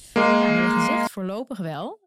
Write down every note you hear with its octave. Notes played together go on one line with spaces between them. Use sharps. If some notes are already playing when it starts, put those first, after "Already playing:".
G#3 A#3